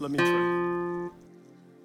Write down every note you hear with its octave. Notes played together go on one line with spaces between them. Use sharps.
F3